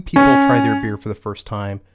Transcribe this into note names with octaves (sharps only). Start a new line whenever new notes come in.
C#4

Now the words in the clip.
people try their beer for the first time,